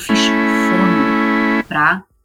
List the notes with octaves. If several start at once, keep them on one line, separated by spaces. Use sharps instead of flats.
A3 C#4 E4